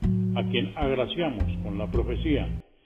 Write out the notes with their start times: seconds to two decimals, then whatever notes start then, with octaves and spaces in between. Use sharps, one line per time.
0.02 A2 F#3
0.81 A3 C4
1.40 G1 F2
1.94 A#1 E2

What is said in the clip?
a quien agraciamos con la profecía